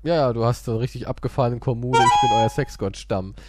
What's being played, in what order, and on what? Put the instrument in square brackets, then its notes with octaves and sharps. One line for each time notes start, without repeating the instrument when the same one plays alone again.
[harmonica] A#4
G5
B5
G#5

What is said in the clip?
Ja, ja, du hast so richtig abgefahrenen Kommune, ich bin euer Sexgott-Stamm.